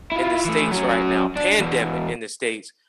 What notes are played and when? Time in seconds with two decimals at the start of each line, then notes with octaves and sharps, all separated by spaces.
0.12 E4 F4
0.45 E3 A3
0.71 F#3 C#4
1.36 D4
1.59 E2 B2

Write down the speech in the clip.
in the States right now, pandemic in the States,